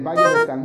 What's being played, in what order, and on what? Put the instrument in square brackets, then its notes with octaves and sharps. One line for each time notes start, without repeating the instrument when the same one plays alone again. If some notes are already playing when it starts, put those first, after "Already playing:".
[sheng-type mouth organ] D#5
C5
A#4